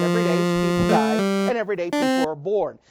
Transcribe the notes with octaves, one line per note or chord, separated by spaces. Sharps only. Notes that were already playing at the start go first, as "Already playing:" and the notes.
Already playing: F3
A3
G3
D4
C4